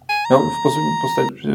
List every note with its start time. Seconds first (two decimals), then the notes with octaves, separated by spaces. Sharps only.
0.09 G#5
0.25 A#5